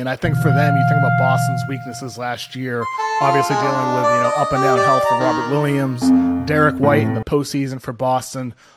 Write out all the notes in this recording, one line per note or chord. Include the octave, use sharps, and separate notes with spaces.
B2 D3 E3 F5
C6
A4
F4
G#3
D4
D5
D#5
G4
D5
A#5
D#3
F2
A2